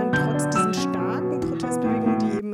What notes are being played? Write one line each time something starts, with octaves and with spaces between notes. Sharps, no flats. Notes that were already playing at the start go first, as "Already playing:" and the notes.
Already playing: F#3 B3
D3 G6
D4
F#3 E6
C#4
B2
B2
E3
B3
A2
A2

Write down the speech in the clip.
trotz diesen starken Protestbewegungen, die eben